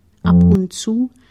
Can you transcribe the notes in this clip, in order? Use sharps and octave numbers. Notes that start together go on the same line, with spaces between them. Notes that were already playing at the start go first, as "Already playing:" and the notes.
F2